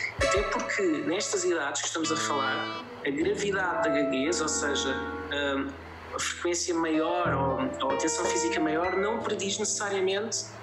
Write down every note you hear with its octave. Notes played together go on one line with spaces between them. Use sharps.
C#5 D5 E5 E6 B6 C#7
A2 E4 D6
E5
A#3 C#4 D4 F#4 A#4
D#5
D5
E1
D5
A#4
A#4
F5
B6
C#5